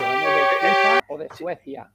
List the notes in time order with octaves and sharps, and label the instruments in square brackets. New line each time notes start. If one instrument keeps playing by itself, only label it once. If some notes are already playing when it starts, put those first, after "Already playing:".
Already playing: [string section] G4
[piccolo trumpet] C#5
[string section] G4 [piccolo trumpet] C#5